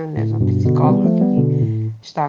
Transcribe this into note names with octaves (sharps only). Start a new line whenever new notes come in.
A2
G2 B2
B2 D3
C4
G3 B3
F3 A3
G3 B3
B2 D3
A2